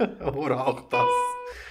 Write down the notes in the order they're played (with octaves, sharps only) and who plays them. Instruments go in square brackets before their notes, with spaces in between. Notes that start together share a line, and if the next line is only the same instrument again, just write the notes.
[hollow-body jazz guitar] B4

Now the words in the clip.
Oder auch das.